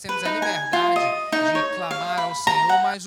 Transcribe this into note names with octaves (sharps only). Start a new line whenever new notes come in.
B4
D#4
G#5
F4
D#5
D#4
C#5
F5
B5
A#5
F#5